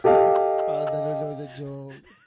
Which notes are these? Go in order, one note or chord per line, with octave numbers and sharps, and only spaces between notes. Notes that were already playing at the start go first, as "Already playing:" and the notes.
G4 A4 D#5 F5